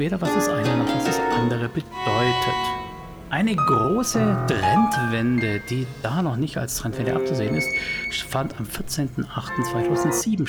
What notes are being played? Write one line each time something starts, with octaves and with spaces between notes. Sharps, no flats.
D4 G#4
C#4 D#4 G#4 B4
F5 G5
D#4 F#4 A4 A#4
B3 C#6
F#4 B5
D#6
E1
G#5
D6
G6
C7
C3
C#7
A4 C5 A5
F3
E3
F#3 A#3 F4 A#4
F#4 C5 D#5 B5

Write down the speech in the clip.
weder, was das eine noch was das andere bedeutet. Eine große Trendwende, die da noch nicht als Trendwende abzusehen ist, fand am 14.08.2007